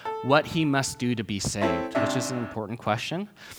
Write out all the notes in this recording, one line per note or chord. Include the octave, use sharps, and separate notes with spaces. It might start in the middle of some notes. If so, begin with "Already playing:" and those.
A4
C4 E4 A4 C#5 E5
G#1 C3 D4 E5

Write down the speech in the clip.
what he must do to be saved, which is an important question.